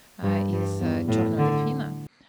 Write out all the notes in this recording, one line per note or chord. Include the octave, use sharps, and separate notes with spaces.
G2
G2
E2
A2
D3